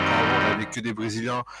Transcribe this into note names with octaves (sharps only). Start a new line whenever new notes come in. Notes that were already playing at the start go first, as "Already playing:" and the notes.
Already playing: F#2 D#3 G3 C4 D#4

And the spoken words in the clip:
Quand avant, on avait que des Brésiliens